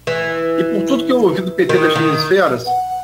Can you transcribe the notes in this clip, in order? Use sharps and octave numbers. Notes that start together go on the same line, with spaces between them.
E3
D#3
D#3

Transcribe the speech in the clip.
e por tudo que eu ouvi do PT das três esferas,